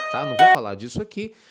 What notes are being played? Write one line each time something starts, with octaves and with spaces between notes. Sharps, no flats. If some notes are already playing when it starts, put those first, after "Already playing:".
Already playing: D#5
F#4